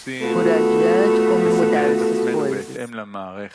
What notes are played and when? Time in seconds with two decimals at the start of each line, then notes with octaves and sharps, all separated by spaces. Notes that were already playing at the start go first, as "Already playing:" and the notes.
0.21 A3 B3 F4 F#4